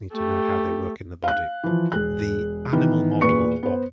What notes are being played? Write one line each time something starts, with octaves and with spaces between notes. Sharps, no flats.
A3 G4
F5 F#6
E3 F3
E1 G#4 F#6
D#3 E3 B3
E2 A#2 B4 C#6 C#7
B3 C5